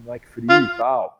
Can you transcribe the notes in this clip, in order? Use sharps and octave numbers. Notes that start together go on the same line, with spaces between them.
F4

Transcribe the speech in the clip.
Nike Free e tal.